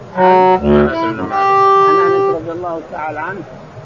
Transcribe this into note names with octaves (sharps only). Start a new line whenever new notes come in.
F#3
D2
E4
F#2
G4